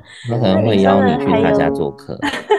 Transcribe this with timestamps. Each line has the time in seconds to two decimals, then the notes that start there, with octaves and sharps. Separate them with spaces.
0.30 A2
0.71 C3
1.13 C#3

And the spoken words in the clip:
那可能会邀你去他家做客。